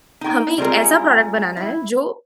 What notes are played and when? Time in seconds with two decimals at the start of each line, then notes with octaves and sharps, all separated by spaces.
0.21 D#4 G5
0.58 G3 G#3 C4 F4 G#4 A#4
1.57 E4